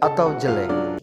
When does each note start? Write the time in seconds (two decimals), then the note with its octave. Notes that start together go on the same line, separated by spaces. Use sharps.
0.04 C#3 A4 A5
0.26 A3 F#4 F#5
0.48 F#2 F4 F5
0.69 F#3 D4 D5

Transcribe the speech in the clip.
atau jelek.